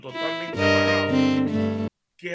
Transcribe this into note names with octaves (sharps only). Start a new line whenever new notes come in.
E4
G2 A#4 D#5
D3 C4
G2 A3